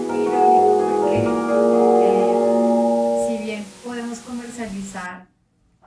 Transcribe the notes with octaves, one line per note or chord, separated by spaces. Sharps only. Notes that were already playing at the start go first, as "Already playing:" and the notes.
Already playing: E3 F#4 G#4
G#2 A#4
F#4
B3 G#4
G#2
E3 G#4
A#2 A#4
A#3 A#4
A#2 G#4
F#3 G#4
A#2 G#4
A#3 G#4
A#2